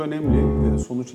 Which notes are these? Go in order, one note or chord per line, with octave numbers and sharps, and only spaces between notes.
D2 C#3